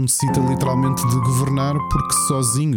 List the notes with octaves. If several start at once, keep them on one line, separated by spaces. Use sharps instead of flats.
A#5
F2 C#3 F3 G#3 C4 A5
A#5
B5
D6
C#6
C6
C#6
C6
D#6
D6
D6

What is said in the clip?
necessita literalmente de governar, porque sozinho